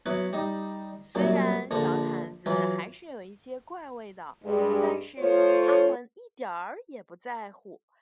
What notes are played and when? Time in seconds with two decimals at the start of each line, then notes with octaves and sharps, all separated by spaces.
0.06 F#3 B3 E4 B4
0.33 G3 D#4
1.15 C2 F#2 A#2 F#3
1.71 A#1 D3 F3 A#5
2.46 E3 F#3 F4
4.44 G2 G#3
5.19 F3 A3 F4 C5 C#5